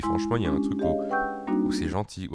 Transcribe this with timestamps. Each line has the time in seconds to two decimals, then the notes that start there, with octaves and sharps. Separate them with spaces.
0.03 G#3 E4 G#5 C6
0.44 G#3 C#4 D4 G4
0.79 G4 G#4 C#5 D#5 F5
1.09 B4 F#5 G5 C#6 E6 G6
1.47 G3 A#3 C4 D4 D#4 F#4